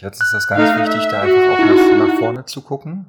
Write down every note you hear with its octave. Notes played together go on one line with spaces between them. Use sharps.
F#6
A3 D#4 F5
E5
F#4
D#4 E4